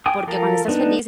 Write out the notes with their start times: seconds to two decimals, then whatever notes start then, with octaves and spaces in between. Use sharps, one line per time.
0.06 G5 G#5 D6 D#6
0.27 F3 A4 A#4
0.68 B3 D4 D#4